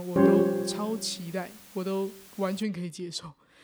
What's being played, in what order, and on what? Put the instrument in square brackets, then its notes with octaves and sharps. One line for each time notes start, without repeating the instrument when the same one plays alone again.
[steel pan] F3 G3 C#4 G4 C5 C#5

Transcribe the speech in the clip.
我都超期待，我都完全可以接受。